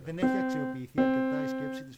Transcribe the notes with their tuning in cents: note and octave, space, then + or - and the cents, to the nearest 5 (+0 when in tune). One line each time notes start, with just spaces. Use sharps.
C4 -15
C4 +5